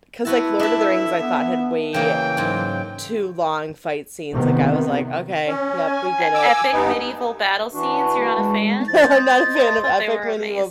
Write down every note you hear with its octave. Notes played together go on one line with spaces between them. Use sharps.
B3 E4 F#4 A5
D4 A4 E5
B3
C#3 E3 A#3 G5
G#2 F#3
C3 D#3 B3
C#4
G#5
D6 E6
G2 B3 D#4
E3 D4 F#4
G#3
F3 A6
C5 D#5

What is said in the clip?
Because, like, Lord of the Rings, I thought had way too long fight scenes. Like, I was like, okay, yep, we get it. Epic medieval battle scenes. You're not a fan? no, I'm not a fan I of epic medieval amazing.